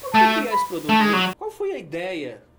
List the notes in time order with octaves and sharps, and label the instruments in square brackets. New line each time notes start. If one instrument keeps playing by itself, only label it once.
[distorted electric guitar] A3 [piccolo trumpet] A5
[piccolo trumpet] B5
[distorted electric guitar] A3 [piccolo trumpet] A5
[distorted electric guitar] G#3
F#3